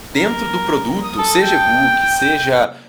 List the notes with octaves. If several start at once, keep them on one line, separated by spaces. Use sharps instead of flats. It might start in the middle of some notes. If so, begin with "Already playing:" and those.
A#4
D#6
A4
G5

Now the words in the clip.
dentro do produto, seja e-book, seja